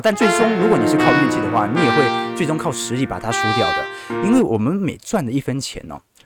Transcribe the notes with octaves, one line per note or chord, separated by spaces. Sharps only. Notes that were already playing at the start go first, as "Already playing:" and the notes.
G#4
A3 F4 A4
F#3 F#4
F3 F4
D#3 D#4
B2 B3 F#4
A#2 A#3 G4
G4
A#2 A#3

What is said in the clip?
但最终，如果你是靠运气的话，你也会最终靠实力把它输掉的，因为我们每赚的一分钱呢、